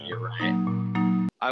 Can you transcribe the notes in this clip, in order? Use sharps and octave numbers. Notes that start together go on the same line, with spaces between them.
A#2
F#3 A#3 D#4
A#2
F#3 A#3 D#4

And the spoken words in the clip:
you're right. I